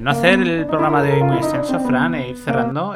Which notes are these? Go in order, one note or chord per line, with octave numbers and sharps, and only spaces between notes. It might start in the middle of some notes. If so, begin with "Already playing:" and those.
A#3
B3
D4
D#4
E4
A#4
A4
A#4
F4
E4
D#4
D4
C4
B3
A#3